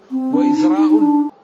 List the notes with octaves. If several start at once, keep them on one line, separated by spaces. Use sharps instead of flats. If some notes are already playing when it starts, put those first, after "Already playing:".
C4
D4
D#4
D#4
D#4
D4